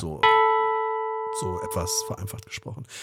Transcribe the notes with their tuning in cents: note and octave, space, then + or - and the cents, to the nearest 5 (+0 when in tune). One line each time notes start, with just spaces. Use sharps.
A4 +0 B5 +0